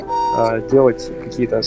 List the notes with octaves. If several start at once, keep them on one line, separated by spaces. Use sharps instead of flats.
A#5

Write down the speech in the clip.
э, делать какие-то...